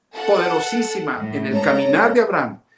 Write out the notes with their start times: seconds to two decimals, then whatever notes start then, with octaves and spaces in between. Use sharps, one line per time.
0.13 A4 F#5
1.19 A2
1.53 G#2 A4 C#5 A#5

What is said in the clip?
poderosísima en el caminar de Abraham